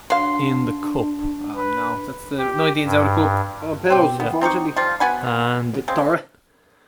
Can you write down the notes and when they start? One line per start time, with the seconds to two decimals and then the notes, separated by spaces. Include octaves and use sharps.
0.10 F#3 D4 F5 C6
1.57 B4
2.38 G4
2.85 G2
3.90 C4 G4
4.20 B3
4.41 C4 D#4 G4 C#6
4.76 F3 G3 F4
5.00 B3 F#4 G#5 B5
5.88 C#3 G#3 C4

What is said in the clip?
in the cup. Oh no, that's the 19s out of the cup. Oh, penalties, Yeah. unfortunately. And the